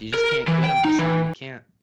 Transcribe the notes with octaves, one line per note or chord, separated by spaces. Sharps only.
A#4
E3
G5
D#4
E3